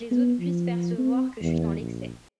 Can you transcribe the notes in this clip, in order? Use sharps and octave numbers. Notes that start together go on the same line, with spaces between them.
B3
F3
C4
E2
A#1